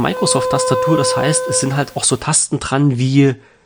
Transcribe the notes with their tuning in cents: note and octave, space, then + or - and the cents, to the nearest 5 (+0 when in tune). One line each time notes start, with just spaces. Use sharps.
C5 -45